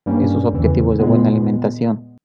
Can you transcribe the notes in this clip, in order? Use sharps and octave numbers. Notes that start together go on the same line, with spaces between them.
G2 G3 A#3 C#4
E2 C#3 E3
A#2 G#3 B3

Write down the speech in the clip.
esos objetivos de buena alimentación,